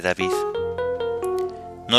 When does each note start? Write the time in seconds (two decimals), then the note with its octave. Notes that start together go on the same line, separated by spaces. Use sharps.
0.21 F#4
0.33 G#4
0.55 A#4
0.78 B4
1.00 A#4
1.23 F#4